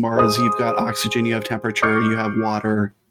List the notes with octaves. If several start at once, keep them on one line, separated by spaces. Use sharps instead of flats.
G#4 C5 D#6
C#6 D6 F6 G6 C7 C#7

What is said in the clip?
Mars, you've got oxygen, you have temperature, you have water,